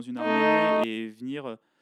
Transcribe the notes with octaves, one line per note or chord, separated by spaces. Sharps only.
A3 D#4